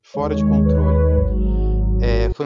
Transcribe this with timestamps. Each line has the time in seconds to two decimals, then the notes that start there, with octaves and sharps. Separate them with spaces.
0.14 D#2 D#3 G#3 C#5
0.66 B4
1.15 G#1 G#2 F#3